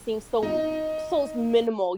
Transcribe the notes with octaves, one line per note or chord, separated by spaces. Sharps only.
D#4